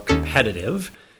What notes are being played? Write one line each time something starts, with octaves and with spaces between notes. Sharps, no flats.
D#2 C#4 A4 F6 B6 C#7